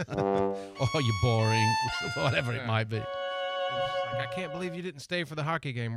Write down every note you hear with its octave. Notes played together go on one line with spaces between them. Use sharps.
G2
C#6
A5
F5
C#5 F#5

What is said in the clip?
or you're boring, whatever Yeah. it might be. It was just like I can't believe you didn't stay for the hockey game.